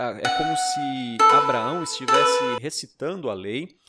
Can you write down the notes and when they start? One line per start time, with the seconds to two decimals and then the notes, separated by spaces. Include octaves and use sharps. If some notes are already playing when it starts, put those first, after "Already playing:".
0.25 F#5
1.19 A4
1.29 B4
2.08 A4
2.14 B4